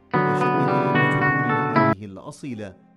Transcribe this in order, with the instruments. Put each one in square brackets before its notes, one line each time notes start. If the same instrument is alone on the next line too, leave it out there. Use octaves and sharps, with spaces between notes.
[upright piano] D3 F#3 [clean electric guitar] B3
[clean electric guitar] B3
[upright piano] C#3 E3
[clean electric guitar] G3
[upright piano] B2 D3 [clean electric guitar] F#4
[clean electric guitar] F#4
[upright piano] B2
[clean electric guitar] A4
[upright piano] A2 C#3 [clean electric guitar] E4